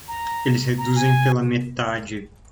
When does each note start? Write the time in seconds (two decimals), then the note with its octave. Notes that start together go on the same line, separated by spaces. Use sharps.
0.08 A#5
0.78 A#5
0.96 G#5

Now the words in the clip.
Eles reduzem pela metade